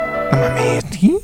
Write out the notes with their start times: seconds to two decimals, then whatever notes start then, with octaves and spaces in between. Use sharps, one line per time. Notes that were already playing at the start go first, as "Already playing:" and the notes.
Already playing: D2 D3 B3 E5
0.14 D5
0.36 B4
0.58 D3 B3 A4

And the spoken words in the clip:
No mames, ¿sí?